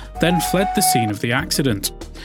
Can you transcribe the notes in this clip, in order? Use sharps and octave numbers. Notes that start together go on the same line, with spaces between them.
F#5
G#5
F#5
F#5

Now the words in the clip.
then fled the scene of the accident.